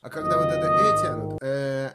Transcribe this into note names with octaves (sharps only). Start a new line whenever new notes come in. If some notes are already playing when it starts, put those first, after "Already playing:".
F#1 F2 D#3 D#5
A#1 G#2 D#3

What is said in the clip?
А когда вот это «э» тянут, э,